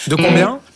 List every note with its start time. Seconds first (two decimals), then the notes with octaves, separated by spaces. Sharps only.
0.19 E3
0.23 F#3
0.28 B3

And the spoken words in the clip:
De combien